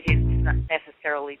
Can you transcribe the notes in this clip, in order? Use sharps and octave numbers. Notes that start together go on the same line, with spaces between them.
A#1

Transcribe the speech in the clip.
didn't necessarily